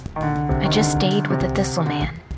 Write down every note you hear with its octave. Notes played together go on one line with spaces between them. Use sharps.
D#3
D3
C3
D#3
D3
C3
D3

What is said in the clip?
I just stayed with the thistle man,